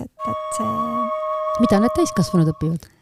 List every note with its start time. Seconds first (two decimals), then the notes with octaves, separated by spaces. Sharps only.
0.20 D#5 C#6